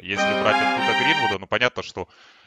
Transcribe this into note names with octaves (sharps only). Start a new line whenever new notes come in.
G3 C4 D#5 G5
F5 G#5
G5 A#5